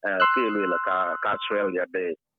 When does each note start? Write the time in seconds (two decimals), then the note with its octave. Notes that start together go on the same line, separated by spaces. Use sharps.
0.20 C6 E6 F#6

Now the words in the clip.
ke luil ka ka australia de